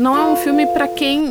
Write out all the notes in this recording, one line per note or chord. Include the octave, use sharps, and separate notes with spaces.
F4 F#4 A4 B4 F5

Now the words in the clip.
Não é um filme para quem